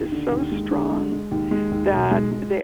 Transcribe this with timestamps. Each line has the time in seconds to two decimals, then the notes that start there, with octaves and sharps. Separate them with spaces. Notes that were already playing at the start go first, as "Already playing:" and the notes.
Already playing: D#2
0.12 D3
0.32 D#2
0.52 G#3
0.71 D3
0.92 G#3
1.12 G#3
1.31 D#2
1.51 G#3
1.71 D#2
1.92 B1
2.11 G#3
2.31 G#3